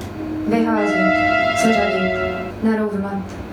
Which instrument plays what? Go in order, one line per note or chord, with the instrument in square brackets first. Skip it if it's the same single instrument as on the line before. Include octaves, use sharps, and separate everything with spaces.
[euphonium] D#4
[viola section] E5 F5
[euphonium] F#3